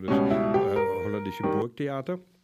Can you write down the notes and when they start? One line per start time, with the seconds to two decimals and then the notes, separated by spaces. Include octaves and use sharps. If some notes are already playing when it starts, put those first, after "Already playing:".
0.08 C#2 B2 G3 C#4
0.31 E4
0.54 G4
0.76 A#4
1.43 D#3 G3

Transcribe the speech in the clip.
das äh, holländische Burgtheater,